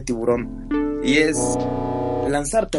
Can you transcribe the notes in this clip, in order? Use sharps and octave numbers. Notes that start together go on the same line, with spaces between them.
D4 A4
F#2 B2